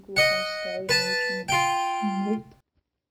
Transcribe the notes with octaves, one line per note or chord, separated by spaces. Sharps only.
D#5 F#5
B4 A5
F4 G5